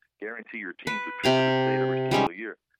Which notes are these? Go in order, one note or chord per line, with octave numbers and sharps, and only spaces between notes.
B4
C3 G4 F5
G3 G#3 C#4 D#4